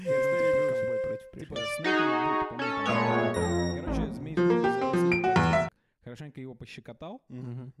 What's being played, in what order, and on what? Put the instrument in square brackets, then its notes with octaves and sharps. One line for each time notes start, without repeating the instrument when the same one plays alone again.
[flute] C5
[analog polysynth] D5
D#4 F#4 G#4
C#4 A4
A#2 G#3 A3 B3 C#5
F2 A#6
A1
[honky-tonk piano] F3
A#3
G4
C4
F3
D7
F#4
E2
E5